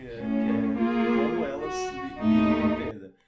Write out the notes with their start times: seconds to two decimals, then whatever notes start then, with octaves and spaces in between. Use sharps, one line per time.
0.18 A2 C#4
0.77 A#3 F4 G#4
1.59 F#4
2.18 D#2 A2 A3 D#4